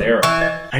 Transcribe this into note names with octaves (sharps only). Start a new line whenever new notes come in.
E3 C#6
D#5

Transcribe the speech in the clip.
era. I